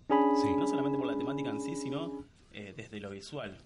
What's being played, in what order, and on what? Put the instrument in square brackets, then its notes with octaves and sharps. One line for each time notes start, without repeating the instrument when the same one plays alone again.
[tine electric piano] C#4 D4 G#4 G#5 B5